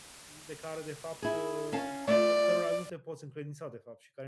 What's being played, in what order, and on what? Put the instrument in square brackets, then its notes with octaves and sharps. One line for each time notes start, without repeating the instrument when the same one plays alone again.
[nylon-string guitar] E4 G#4
C#4 F5 A5
[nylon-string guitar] A3 F4 [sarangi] D5